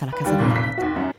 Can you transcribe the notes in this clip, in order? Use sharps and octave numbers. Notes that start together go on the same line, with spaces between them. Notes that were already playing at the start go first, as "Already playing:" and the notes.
B4
D#2 G3
F1 A#2
B6
D#2 F#4
F#2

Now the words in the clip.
alla casa di Elliot,